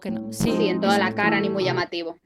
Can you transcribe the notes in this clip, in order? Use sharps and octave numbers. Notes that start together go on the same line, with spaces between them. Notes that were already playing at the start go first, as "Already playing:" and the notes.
A2
F3 G#3 C4 D#4
A2
E3 A3
C3